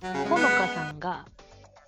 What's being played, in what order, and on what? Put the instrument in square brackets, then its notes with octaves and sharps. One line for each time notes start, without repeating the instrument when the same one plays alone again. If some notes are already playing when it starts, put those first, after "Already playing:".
[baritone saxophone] F#3
C#3
G#3
B3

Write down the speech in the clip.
ほのかさんが、